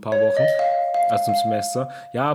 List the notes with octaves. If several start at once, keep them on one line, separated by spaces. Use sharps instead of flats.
C#5
D#5
F5
F5
F5